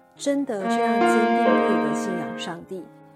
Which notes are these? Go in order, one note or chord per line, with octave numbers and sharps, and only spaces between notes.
A#3
F4 F5
D#4 G#4 C5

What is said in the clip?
真德这样坚定不移的信仰上帝，